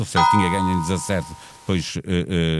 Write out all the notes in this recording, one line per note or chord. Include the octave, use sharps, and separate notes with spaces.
G5 A#5 B5 D#6 F#6